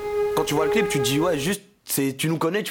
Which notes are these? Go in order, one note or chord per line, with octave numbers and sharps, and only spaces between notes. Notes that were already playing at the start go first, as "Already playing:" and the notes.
Already playing: G#4
G#4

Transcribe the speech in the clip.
quand tu vois le clip, tu te dis ouais, juste, c'est, tu nous connais, tu